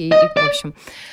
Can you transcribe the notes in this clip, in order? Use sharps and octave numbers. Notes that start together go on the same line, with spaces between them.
D#5
D5